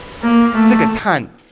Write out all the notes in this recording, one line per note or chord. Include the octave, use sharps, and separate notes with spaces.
A#3
A3